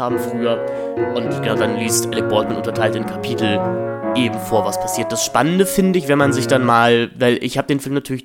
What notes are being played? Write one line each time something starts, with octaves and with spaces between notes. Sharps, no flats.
B2 A#3
C#2
C#4
A#3
B2 C#4
B2
C#3
A#3
B2
A#3
A#2 A#3
C#4
A#2
A#3
G#2
C#4
A#2 C#4
F#3
G#2
C#3
B2
F#3
A#2 C#3
C#4
G#2 E4
F#3
F#3
F#3
E4
C#3
C#4
C#4
C#3
C#3
A#2 G#3
C#3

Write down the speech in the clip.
haben früher. Und genau dann liest Alec Baldwin unterteilt in Kapitel eben vor, was passiert. Das Spannende finde ich, wenn man sich dann mal, weil ich habe den Film natürlich